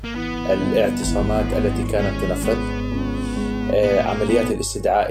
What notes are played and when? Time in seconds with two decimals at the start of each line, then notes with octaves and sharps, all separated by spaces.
0.04 A#3
0.15 E3 B3
0.61 G1
1.07 E3
1.53 E3
1.99 C#2 C#4
2.45 G#3 B3
2.91 C#2
3.37 G#3
3.83 A#2 B3
4.06 A#3
4.29 B1 B3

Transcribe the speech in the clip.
الاعتصامات التي كانت تنفذ آه، عمليات الاستدعاء